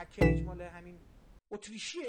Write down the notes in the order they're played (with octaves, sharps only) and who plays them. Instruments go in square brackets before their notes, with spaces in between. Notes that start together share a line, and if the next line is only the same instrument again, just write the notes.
[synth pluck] B1 D3 E3 B6 E7